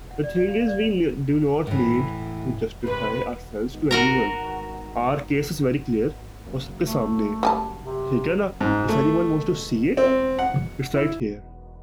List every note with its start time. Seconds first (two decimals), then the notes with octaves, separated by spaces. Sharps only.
0.11 F#5
0.23 D5
0.36 D5
0.48 F5
0.68 D5
1.67 A2 E3
2.87 C3 B4
3.91 F#4 A#4 A#5
6.82 A3
7.43 G3 G#5 A5
7.81 C3
8.61 G#2
8.89 A3
9.97 C4
10.38 F#5
10.94 E4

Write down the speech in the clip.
the thing is we do not need to justify ourselves to anyone our case is very clear اور سب کے سامنے ٹھیک ہے نا if anyone wants to see it it's right here